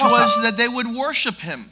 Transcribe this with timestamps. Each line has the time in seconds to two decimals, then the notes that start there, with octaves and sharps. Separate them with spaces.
0.04 D5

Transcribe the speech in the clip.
cosa. was that they would worship him.